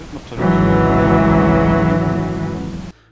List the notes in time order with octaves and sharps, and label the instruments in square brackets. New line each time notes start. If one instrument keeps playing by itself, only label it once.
[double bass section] G#1 C#2 E3 F#3